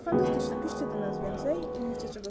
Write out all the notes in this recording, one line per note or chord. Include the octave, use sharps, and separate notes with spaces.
D#2 C#3 G#3 B3 F#4